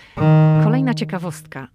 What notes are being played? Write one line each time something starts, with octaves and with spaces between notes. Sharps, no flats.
D#3